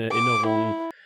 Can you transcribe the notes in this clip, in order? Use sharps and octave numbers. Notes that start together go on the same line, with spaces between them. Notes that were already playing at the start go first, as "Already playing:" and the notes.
D6
E4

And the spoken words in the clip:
Erinnerung